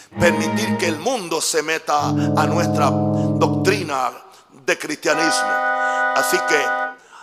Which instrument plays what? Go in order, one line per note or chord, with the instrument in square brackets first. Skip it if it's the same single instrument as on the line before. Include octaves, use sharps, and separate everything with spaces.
[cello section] A2 G#3 A#4
[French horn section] G#2 D3
[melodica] C4 B4 D#5 F#5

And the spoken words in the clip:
permitir que el mundo se meta a nuestra doctrina de cristianismo. Así que